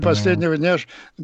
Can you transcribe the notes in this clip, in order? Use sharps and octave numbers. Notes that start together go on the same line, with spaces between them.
G#2